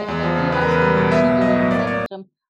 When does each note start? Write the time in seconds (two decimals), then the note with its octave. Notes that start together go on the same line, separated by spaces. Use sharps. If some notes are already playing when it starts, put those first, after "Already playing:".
Already playing: G#3
0.08 E2
0.23 F3
0.37 C#3
0.52 E2 B4
0.62 A#4
0.67 E2 B4
0.82 G3
0.97 B2
1.12 B3 E5
1.26 B1
1.41 F#3 D#5
1.56 A2
1.71 A#3 D5
1.79 C#5
1.87 D5